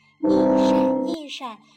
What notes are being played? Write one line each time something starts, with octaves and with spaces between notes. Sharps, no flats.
C3 E3 G3 C4 D4 D#4